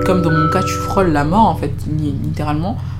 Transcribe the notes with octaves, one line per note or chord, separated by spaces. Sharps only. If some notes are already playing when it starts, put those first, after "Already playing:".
Already playing: D4 F#4 B4 D5 E6
F#6
E6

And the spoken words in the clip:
Comme dans mon cas, tu frôles la mort, en fait, li- littéralement,